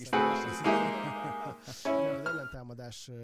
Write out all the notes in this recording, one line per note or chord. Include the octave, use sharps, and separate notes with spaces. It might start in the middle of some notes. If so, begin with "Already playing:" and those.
A3 C4 F#4 G#4 A4 B4
G#3 A#3 D#4 G4 G#4 E5
C#4 E4
F6